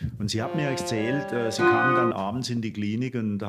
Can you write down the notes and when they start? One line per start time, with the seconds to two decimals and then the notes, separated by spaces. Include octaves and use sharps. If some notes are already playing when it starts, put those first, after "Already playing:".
0.39 F3
0.95 G3 C#5
1.59 F3 D4 F#5 C6 D#6